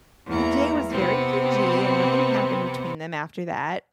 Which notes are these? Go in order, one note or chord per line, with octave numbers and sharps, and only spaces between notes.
E2 A#3 E4 A#5
C3 B3 C4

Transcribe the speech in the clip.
The day was very PG and nothing happened between them after that.